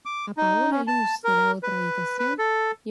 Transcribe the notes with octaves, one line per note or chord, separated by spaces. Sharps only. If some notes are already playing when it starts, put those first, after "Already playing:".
D6
D#4
C#4
A5
A#4
B4
B4
A4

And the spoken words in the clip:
apagó la luz de la otra habitación y